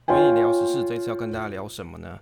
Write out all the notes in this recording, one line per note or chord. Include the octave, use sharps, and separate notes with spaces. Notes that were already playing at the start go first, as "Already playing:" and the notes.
F4 C#5 G5 G#5